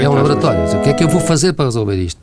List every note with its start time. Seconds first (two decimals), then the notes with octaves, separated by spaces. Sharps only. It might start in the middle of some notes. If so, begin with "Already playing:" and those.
Already playing: B3
0.12 G#2 E4
0.19 F#4
0.31 E3
0.44 E5
0.50 G#3
0.69 B3
0.88 G#2
1.07 E3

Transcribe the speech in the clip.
É um laboratório. O que é que eu vou fazer para resolver isto?